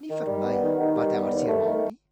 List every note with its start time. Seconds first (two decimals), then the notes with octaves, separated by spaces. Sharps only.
0.09 D#3
0.27 G3
0.44 B3
0.61 D#3
0.78 D#3
0.96 G3
1.13 B3
1.30 D#2
1.47 A3
1.65 D#3